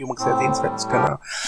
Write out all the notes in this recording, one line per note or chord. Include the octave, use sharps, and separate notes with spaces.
A2 C4
G3
F3 G4 A#4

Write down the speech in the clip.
übrigens sehr sehenswert ist, wenn er